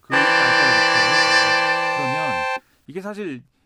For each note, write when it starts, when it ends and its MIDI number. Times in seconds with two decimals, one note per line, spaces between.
0.13 2.07 52
0.13 2.56 72
0.13 1.99 74
0.13 2.56 79
0.13 2.56 81